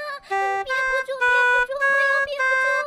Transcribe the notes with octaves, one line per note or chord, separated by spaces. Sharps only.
G4
C5
B4
C#5
C5